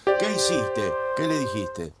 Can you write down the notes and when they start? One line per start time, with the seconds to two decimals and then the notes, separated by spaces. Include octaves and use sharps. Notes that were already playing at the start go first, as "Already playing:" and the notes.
0.07 G4 C5 D5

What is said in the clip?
¿Qué hiciste? ¿Qué le dijiste?